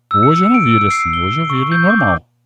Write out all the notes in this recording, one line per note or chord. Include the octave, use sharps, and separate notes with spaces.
E6
C#7
D7
E6
C7
G7
C#6
G6
D6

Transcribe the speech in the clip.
Hoje eu não vi ele assim. Hoje eu vi ele normal.